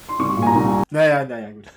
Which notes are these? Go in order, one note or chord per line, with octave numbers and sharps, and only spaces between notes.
C6
C2 C#6
A#2
G#5
A#5
C2